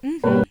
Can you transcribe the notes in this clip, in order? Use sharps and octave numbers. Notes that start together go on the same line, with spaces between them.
B2 G3 A#3 B4 C#5